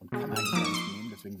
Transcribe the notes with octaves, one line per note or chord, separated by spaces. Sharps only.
B2 G#3
A2 E6
D#6
F3 A#3 D#4 D6
C#6
C6